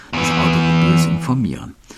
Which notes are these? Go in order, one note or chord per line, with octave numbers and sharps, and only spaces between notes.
E2 E3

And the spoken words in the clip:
des Automobils informieren.